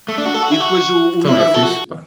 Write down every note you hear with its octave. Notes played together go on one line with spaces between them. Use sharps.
A3
D4
F#4
A4
F#4
E4
F#4
E4
A4
F#4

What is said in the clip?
E depois o, o, Então é Igor, fixe, vinha, pá.